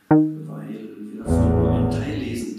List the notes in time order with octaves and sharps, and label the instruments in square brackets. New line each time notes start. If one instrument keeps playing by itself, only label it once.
[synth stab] D#3
[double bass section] G#1 E2 A2